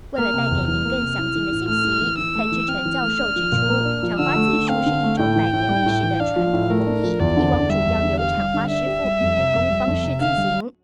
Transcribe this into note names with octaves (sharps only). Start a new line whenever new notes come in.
A#3 F6
C3
E2
E3 F6
A#3
C3
E4
E3
A2
A3 F6
E4
E3
E3 E6
A3
E3
C4 F6
E3
A3
D4
F3
A#2
A#3
D4
F3
D3 E6
A3
D3
C4 F5
D3
A3
A2 G5
E3
A2
G3
A2
E3
D4 F5
F3
A2
A3 A#4
D4
F3
E2 D5
D3
E2
G3 E5
E2
D3
G4 F5
G3
D3
D4 E5
G4
G3
F2
C3
F2
G3
F2
C3
D3 F5
G3